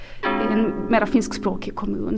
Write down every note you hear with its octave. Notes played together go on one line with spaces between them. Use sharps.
G#3 C4 D4 F4 F#4 G#4